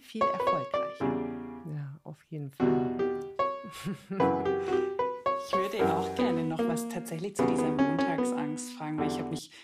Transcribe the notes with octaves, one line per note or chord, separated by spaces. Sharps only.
C#5
B4
C#5
D5
E2 C#3 G3
E2 B2 G3 F#4
G4
C#5
F#2 C#3 E3 B4
G4
F#4
G4
B4
C#5
C#5
F#2 E3 G3 A#4
B3
A#3
E2 C#3 G3 B3
B3
C#4
C#4
B3
E2 D3 G3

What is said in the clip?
viel erfolgreicher. Ja, auf jeden Fall. Ich würde auch gerne noch was tatsächlich zu dieser Montagsangst fragen, weil ich habe mich